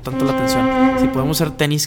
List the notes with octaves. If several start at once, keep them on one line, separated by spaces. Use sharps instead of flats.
C4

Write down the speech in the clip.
tanto la atención. Si podemos hacer tenis